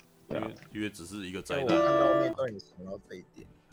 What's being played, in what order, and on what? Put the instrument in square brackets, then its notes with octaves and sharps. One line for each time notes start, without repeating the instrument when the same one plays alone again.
[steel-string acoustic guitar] E4 F4 [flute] D5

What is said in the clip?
因为因为只是一个灾难。我看到那段也想到这一点，